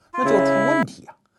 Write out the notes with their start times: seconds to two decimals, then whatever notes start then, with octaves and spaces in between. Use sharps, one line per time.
0.14 F4
0.25 C#3 E4